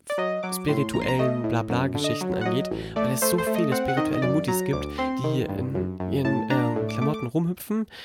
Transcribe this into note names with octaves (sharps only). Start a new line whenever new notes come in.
D5
F#3 D#5
F#3 D6
A2 C6
A#1 A#5
C6
A#5
A3 D#5
A2
F#2
D3
D#5
F#3
F#5
F#3 D#5
A1
A3 D5
A3 C5
C5
A3
D#5
C4 F#5
F#5
D#3 D#5
D#5
F#2 D5
F#3 A#5
D2 D6
C4 C6
D#3
G2
F#2
F#2
A2 A5
D4 A#5
A2
D6
A3 D6
D6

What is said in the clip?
spirituellen Blabla-Geschichten angeht, weil es so viele spirituelle Muttis gibt, die in ihren ähm, Klamotten rumhüpfen,